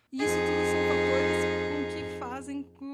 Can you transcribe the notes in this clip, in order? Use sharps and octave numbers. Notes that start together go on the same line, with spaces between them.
F2 D#4 G#4